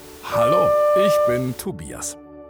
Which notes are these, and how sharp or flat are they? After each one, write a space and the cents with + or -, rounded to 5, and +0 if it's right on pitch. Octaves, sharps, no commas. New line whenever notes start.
D5 +20